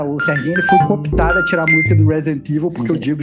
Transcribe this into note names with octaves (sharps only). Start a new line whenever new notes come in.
F6
A6
G6
G5
D3
G#1
F6
C7
G#2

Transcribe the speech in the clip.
O Serginho, ele foi cooptado a tirar a música do Resident Evil, porque o Diego